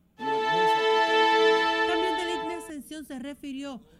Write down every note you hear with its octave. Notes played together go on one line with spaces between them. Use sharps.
E4 A4 A5